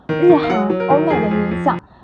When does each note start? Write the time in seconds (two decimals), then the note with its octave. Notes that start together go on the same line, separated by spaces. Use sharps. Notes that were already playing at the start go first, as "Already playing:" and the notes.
0.09 D#3
0.29 D#3
0.43 F5
0.50 F#3 F#5
0.70 F#3
0.80 A#4
0.90 D#3
1.10 F2 G#4
1.31 F2
1.51 F2